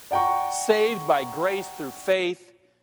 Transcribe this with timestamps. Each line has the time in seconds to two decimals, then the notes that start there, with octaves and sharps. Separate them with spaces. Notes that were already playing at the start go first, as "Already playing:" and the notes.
0.11 D5 F#5 G5 A#5 C#6